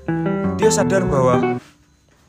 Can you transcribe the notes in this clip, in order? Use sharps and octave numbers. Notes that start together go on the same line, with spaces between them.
E3
G3
F#2
E2 A4
B2
F#3
E2
B2 G4
F#4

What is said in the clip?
Tio sadar bahwa